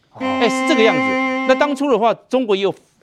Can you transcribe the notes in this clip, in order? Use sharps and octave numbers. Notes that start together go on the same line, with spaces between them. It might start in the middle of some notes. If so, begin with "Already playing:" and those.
C4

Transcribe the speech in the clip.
哦，哎，是这个样子。那当初的话，中国也有